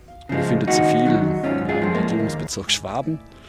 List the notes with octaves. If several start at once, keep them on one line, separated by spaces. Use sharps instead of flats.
C#3 F3 G#3
D#2 D#4 F#4
D#3 F#3
G#2 C#4 F4
F4 G#4
F3 G#3
A#3
D#2